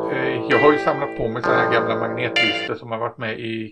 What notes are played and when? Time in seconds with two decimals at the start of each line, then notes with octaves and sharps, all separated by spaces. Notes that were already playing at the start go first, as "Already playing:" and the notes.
Already playing: A1 A2
0.51 G4
1.44 A1 G2 F3
2.36 D5 F5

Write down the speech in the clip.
jag har ju samlat på mig sådana här gamla magnetlistor som har varit med i